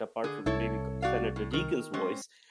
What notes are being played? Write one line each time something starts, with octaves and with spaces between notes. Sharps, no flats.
D3 G#4
C2 E4 A4 C#5
F#4 D5 F5
A2
D#3 A#4
G#3 C4 C#4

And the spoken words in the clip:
apart from maybe Senator Deacon's voice,